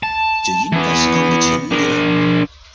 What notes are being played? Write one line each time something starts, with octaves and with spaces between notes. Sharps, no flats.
A5
E3 B3
D4 A#4